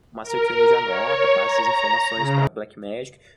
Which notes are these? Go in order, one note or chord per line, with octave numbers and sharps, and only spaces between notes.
A#4
C#5
A#5
C#3